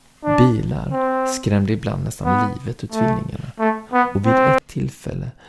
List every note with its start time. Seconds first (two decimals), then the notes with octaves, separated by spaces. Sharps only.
0.24 D4
0.92 C4
2.25 B3
2.92 A3
3.59 A3
3.93 B3
4.26 C4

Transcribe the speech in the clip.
Bilar skrämde ibland nästan livet ur tvillingarna och vid ett tillfälle